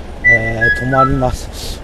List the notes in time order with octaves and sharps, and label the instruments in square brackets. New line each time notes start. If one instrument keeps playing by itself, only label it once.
[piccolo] B6
G#6
F#6
E6